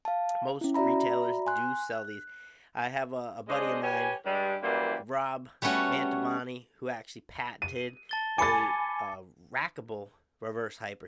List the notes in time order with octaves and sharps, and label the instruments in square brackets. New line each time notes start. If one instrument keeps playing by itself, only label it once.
[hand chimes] F5 A5
C#4 E4
F#4 D5 E5 A#5 B5
G#5 C6 F#6
F#6
[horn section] G#3 C#4 D4 C5 D#5
G4 B4 C#5 G#5
G2 G3 G#3
F#2 E3 G3 A#3 B4 C5
[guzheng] G3 A3 B3 C#4 F#4
[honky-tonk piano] D#7
[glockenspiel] A5 A6 G7
[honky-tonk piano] G#5 B5 A6 [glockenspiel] D6 C#7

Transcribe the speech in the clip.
most retailers do sell these. I have a, a buddy of mine, Rob Mantovani, who actually patented a uh, rackable reverse hyper.